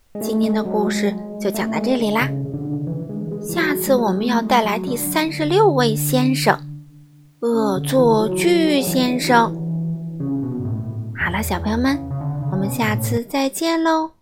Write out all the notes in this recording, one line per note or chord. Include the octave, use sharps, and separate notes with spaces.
G#3
A3
G#3
F#3
G#3
A3
G#3
D3
C#3
C#3
D3
E3
G#3
G#3
E3
F#3
G#3
F#3
G#3
A3
G#3
F#3
D3
C#3
D3
E3
F#3
G#3
F#3
E3
D3
F#3
E3
C#3
B2
G#2
A2
E2
E2
C#3
C#3
D3
C#3
C#3
B2
A2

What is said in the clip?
今天的故事就讲到这里啦。下次我们要带来第三十六位先生——恶作剧先生。好了，小朋友们，我们下次再见喽。